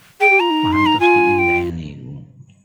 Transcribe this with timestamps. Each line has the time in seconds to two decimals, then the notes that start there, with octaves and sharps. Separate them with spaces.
0.20 G#4 G5
0.30 G4
0.40 F4 A#5
0.50 D#4
0.72 C6
0.86 A#5
0.99 F4 G#5
1.39 G5